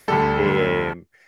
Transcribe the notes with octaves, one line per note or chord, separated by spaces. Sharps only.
D2 D3 G3 A4
D2 D3 G3